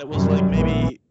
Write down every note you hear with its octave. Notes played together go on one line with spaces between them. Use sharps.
F#2 C3 D#3 F#3 G3
A#1 D#3 E3 G#3 B3